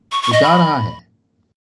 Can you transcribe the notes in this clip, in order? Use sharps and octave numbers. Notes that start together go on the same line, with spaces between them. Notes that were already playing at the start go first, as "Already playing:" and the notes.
C#6
C#6
D#5
B5